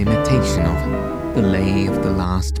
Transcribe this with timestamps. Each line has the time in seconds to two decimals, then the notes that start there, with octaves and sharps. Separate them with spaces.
0.06 D3 D5
0.32 G3 B3
0.57 D3 E5
0.75 E5
0.84 G3 B3
0.93 D#5
1.10 E3
1.35 G3 A#3 D4
1.61 E3
1.87 G3 A#3 D4